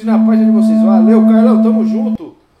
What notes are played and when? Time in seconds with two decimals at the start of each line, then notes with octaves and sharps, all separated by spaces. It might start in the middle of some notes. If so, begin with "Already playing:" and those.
0.01 A3